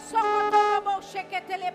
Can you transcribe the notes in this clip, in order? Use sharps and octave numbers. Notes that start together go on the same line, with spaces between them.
G#4
G#4